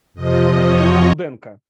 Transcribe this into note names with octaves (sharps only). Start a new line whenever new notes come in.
F2 C3 F3 D#5
C#5